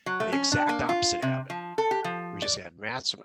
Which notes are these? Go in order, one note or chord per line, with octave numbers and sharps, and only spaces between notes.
F#3
A3
C#4
D4
A#3
F4
C3
F3
A4
G4
F3
D5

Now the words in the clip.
And right. the exact opposite happened. We just had massive.